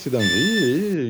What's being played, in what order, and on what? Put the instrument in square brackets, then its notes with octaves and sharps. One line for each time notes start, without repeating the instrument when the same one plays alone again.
[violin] A6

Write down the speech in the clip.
ses dingueries et